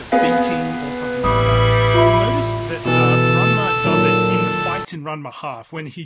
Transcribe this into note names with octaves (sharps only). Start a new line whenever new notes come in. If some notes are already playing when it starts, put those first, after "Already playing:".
B3 G#4 B4 F5
A1 G3 E4 D#6
F4 E5 B5
B2 E3 A4
A#2 D#3 F#3